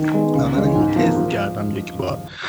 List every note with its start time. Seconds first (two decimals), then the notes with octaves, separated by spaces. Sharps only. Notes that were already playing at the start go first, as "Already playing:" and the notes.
Already playing: D#3
0.14 G#3 B3
0.34 C#2
0.55 C#3 G#3 C#4
0.75 G#2
0.96 F3 A#3
1.16 F3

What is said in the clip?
و من این تست کردم یک بار.